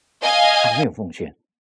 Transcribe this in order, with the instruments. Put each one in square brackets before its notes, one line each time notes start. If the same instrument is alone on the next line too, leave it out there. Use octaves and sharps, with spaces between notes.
[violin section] D#5 F5 G#5